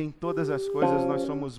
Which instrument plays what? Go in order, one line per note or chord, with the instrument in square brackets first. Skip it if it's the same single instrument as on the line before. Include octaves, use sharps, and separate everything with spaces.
[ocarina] G4
[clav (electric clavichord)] F3 [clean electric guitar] C#4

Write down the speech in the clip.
em todas as coisas nós somos